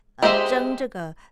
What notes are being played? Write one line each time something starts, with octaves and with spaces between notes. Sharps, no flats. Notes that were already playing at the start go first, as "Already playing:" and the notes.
G#3 G4 C5 D#5 E5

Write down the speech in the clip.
呃蒸这个